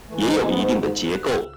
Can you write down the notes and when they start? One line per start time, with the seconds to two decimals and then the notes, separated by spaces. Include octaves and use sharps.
0.09 E3 A3
0.25 G#2 G#3
0.41 G#2 G#3
0.50 B3
0.57 G#2 A3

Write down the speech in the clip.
也有一定的结构、